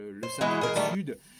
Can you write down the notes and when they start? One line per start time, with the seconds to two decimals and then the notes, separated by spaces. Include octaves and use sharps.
0.23 C5
0.41 E3 G#3 E4 F#4
0.61 G#4 A#4
0.76 D#3 G3 A3